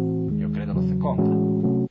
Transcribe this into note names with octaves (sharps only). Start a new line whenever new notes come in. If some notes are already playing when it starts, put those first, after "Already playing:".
Already playing: A2 E3 C4 F#4
D#2 D#3 G#3
E2 C#3 F#3
A2 E3 G#3 C#4 F#4
C3 F#3 A3 C#4 F#4